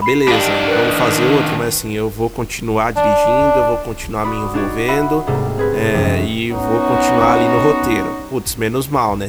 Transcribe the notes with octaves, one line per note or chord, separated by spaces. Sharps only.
B5 C7
D#3 D4 G4 F5
A#4 B4 F#6
D4
F#4 D5 B5 D#6
D4 D#4 F#4 C#5 D5 A6
E5 F#5 B5
G#2 C3 G3 A3 A#3
C4 G#4 B4
F#2 C3 F3 G3 D#4
B3 C#4 D#4 F#4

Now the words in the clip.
beleza, vamos fazer outro, mas assim, eu vou continuar dirigindo, eu vou continuar me envolvendo é, e vou continuar ali no roteiro. Putz, menos mal, né?